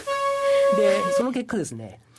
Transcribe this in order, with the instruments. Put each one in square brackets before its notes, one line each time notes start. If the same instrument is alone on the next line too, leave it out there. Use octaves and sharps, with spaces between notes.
[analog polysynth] C#5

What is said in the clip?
で、その結果ですね、